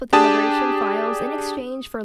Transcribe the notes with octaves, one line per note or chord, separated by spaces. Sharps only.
D4 G4 G#4 A5 D#6